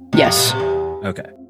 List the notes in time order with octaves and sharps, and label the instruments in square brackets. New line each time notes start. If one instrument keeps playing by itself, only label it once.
[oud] C3
F2
B2
C3
E2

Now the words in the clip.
Yes. Okay.